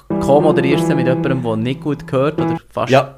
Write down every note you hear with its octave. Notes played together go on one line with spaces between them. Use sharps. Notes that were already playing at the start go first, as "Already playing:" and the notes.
E3 G3
F3
E3
E3